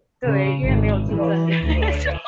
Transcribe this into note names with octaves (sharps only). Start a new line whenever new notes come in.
C#3
G#1
E3
D2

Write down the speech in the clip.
对，因为没有竞争力。